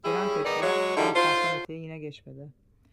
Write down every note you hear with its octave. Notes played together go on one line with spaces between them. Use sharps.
G3 C#4 E4 G#4
D#3 B3 D#4 D5
F#3 G#3 C#5
D3 D#3 G3 D#4 E4
F4 C5